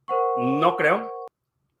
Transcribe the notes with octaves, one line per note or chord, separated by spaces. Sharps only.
A#4 C5 F#5 C#6